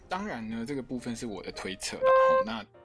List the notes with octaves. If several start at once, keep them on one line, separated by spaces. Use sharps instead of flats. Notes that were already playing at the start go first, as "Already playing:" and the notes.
C5